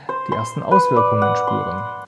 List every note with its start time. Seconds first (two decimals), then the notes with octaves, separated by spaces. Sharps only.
0.09 C5
0.32 C6
0.71 B4
0.96 D5
1.22 F#5
1.47 C6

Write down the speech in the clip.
die ersten Auswirkungen spüren.